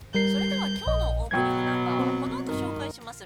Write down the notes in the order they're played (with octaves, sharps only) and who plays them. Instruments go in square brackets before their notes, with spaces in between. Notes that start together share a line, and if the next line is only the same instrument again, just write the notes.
[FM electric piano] G3 A#4 C7 [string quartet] G6
[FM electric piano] A#1 D#5
[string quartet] B2 F#3 [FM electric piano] G5 G#6
[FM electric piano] C4
[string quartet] G2 D#3